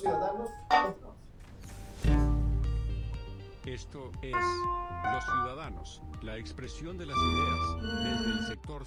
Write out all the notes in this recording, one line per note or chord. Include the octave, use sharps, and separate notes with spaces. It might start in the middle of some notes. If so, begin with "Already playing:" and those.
G#5
B3 D4 F#4
A1 D3
F4
F#5
D6
E2 D6
C#2 A3 A#3 F#6